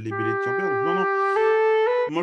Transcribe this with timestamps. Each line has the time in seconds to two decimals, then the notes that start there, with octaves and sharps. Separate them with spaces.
0.11 G4
1.36 A4
1.87 B4